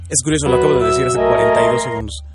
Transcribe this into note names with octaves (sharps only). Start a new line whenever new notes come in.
F#2 B4
E5 E6
A3 A#4 D#5 G#5
C6